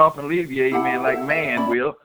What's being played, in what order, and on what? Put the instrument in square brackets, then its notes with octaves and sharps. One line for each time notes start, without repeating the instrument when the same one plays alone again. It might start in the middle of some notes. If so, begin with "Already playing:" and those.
[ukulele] E4 G4 F#5 A5
A4 E5
E5
C#4 D5 B5